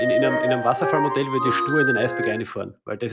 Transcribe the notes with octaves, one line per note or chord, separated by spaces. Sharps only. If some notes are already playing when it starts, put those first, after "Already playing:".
Already playing: D#5
D#4 A#4 C#5
G5
G5
G4 C#5 G#5
A#5
C6
C#4 F4 A#4 D#6
G6
F4 G#4 C5 G#6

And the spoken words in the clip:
In in 'nem in 'nem Wasserfallmodell würde ich stur in den Eisberg reinfahren, weil das